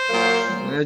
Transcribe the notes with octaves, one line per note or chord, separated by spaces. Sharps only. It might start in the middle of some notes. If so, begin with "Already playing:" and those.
Already playing: C5
A#2 F#3 A#3